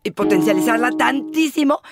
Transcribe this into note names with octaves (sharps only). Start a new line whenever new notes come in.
D#4 F#4 G#4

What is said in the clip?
potencializarla tantísimo